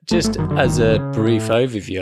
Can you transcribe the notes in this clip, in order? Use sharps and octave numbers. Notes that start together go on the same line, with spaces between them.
G1 A3
A3
F#2 D#3
D3
G1 D#3
C#3
A2